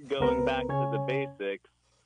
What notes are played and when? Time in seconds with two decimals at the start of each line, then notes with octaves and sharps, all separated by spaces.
0.20 C#2 B3 C4 A#4 B4
0.69 C#3 C#4 C#5 G#5 G#6